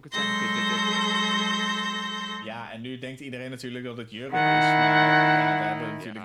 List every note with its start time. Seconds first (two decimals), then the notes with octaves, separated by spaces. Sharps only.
0.11 F#3 G#3 A4 C6 G6 A#6
4.32 D#3 E4 F#5